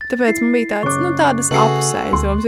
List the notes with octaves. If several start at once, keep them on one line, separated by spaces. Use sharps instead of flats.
A6
E4 C7
F#1 C#4 C#6 D6 F#6
C#3 A3 F#4 G#4 B4 C7 F#7
D2 C6